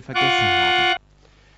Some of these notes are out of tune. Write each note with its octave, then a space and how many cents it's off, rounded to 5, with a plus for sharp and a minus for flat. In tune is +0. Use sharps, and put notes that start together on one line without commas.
F4 +15 F#5 +0 C#6 +40